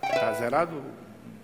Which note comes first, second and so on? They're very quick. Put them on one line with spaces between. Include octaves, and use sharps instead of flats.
G5 F#5 C#5 E5 B4